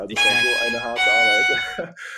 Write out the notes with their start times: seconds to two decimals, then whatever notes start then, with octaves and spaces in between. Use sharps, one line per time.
0.16 G#5
0.96 F#5